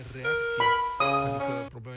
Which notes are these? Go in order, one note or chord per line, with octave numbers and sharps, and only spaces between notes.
A#4
B5
C#3 D#6
C#4